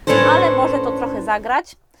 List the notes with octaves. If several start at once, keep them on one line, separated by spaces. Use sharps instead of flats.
A2 C#4 D4 A4 B4 C5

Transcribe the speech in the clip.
ale może to trochę zagrać.